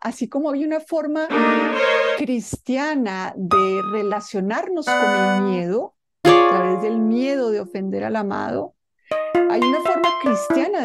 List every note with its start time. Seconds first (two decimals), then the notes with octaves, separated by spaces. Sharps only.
1.30 A3 A#3 D4 D#4 G4
1.73 A#4 C5 C#5 D#5
3.51 D#6
4.87 B3 D5 F#5
6.25 F4 G#4 C#5 D5
9.12 D#5
9.35 F4
9.62 C6
9.86 E5
10.04 C6
10.26 D5
10.50 E4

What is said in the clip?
así como hay una forma cristiana de relacionarnos con el miedo, a través del miedo de ofender al amado, hay una forma cristiana